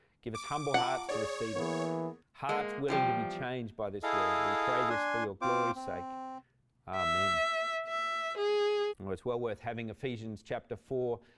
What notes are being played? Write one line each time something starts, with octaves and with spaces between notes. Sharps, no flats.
D6
F4 F#5 A5 A#5
G#4 C#5 D5
E3 A#3 B3 G#4
G#3 A#3 D5
E2 F3 G3 G5
E4 G#4 A4 D#5 F5
D4 G#5 C6
C4 F4 C5 D6
C4
E5
E5
G#4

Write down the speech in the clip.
Give us humble hearts to receive it, hearts willing to be changed by this word. We pray this for your glory's sake. Amen. Well, it's well worth having Ephesians chapter 4